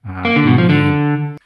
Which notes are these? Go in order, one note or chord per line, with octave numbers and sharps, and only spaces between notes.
A#3
D3
B2
F3
D3